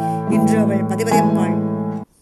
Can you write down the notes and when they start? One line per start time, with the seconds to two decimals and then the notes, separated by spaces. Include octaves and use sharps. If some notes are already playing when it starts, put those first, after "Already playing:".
Already playing: A2 E3 G5
0.27 A2 E3 G#3
1.11 A2 E3 G#3 G#5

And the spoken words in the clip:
என்று அவள் பதைபதைப்பாள்.